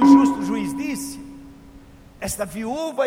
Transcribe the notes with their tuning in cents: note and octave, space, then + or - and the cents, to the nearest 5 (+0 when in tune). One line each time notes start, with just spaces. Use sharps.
C#4 +5